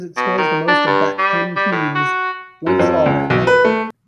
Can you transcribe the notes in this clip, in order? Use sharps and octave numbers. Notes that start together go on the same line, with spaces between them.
B2
D#3
D4
G2
G3
G3
A2
F#4
F#2
F2
C#2
B1
B4
A3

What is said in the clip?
that scores the most of that ten teams wins it all. Then right?